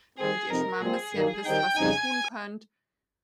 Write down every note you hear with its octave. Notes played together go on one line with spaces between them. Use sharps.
D#3 G#3 C4 G#4
F2 C3 F3 C4 D#4 A#4
A#2 G#3 C4 G#4
G2 D#3 A#3
D#3 G3 C4 D#4 G5
F2 C#3 G3 C4 D#4 G#5